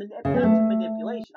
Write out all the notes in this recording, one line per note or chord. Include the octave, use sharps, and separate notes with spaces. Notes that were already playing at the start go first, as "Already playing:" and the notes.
C#3
B3
A3